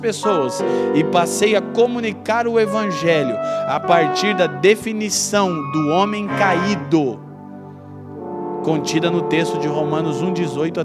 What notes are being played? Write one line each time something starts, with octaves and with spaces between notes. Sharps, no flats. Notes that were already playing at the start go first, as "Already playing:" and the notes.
C#5 A#5 C#6 E6
G3 B3 F4 A#4
A3
C#5
E5
F#4
C#6 D#6
C#3 G#3 F4 A4 C5
D3 F#3 A3 F4 G#4 A4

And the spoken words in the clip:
pessoas, e passei a comunicar o evangelho a partir da definição do homem caído contida no texto de Romanos 1:18 a